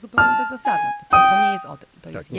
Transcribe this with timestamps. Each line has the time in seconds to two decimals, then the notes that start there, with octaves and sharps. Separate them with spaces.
0.18 A5 F6
0.65 G#5
1.12 G5 D#6